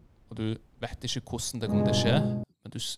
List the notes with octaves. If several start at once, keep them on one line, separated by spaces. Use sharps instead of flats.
C#2 G2 B2 G#3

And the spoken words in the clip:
og du vet ikke hvordan det kommer til å skje, men du,